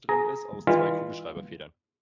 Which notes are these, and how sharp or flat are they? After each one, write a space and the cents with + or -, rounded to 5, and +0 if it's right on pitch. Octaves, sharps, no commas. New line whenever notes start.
G#4 +15 A#5 +0
E3 -25 G#3 -40 F4 -10